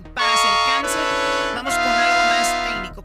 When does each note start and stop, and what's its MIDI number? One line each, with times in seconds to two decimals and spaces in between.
0.20 0.78 69
0.20 0.78 75
0.20 0.78 77
0.20 0.78 82
0.20 0.78 85
0.83 1.59 61
0.83 1.59 62
0.83 1.59 64
0.83 1.59 69
0.83 1.59 71
0.83 1.59 73
1.66 2.89 59
1.66 2.89 63
1.66 2.89 65
1.66 2.89 76
1.66 2.89 77